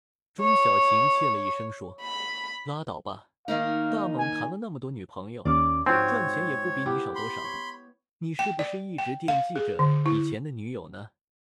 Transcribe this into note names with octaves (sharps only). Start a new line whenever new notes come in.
C#5
B5
D#3 A#3 D#4 F5
G#5
D#2 C#4 D5 F5 D6
G#2 F3 C4 F#4 C#5 G#5
B3 E4 G4
B5 C6
C#5
G5
D5
G5
F5
G#4
D3
E4